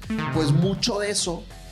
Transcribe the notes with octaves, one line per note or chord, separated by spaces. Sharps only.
A3
D#3
C3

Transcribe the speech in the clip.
pues mucho de eso